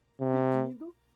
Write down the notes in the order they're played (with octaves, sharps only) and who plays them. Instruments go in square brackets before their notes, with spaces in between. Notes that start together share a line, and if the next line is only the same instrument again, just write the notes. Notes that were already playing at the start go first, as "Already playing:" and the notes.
[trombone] C3